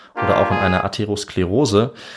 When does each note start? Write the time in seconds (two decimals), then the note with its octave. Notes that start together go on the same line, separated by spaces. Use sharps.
0.16 A#3 D4 F4 G4
0.49 G#4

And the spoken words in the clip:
oder auch an einer Atherosklerose,